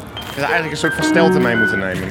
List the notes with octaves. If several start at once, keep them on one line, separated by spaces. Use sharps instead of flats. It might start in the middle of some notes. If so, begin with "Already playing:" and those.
G7
A#4
G6
D#4
F#3
F#6